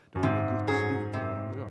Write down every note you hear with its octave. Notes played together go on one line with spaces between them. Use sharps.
F#2
G#2 C3
F#3 C#4 G#4
C3